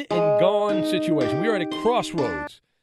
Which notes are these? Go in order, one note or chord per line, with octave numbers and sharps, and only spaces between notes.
G#3
D#4
G4
C6
D4